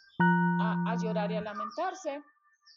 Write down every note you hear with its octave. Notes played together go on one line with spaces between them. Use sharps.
F3 A#5 F#6